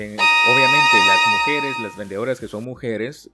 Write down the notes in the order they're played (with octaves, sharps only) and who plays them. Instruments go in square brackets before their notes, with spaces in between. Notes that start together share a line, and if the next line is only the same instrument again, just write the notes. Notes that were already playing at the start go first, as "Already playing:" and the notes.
[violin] A#5 D#6